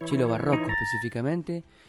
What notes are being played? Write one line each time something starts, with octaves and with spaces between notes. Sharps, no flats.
E3 E4 C#5
D#4
A#5 A6